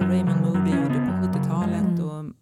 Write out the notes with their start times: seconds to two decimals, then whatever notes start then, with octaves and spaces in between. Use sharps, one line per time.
0.01 F#2 F#3
0.27 C#3 F#3
0.54 F#2 F#3
0.72 C#4
0.81 C#3
0.90 B3
1.08 F#2 F#3
1.34 C#3
1.61 F#2 G#3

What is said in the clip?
Raymond Moody gjorde på 70-talet mm. och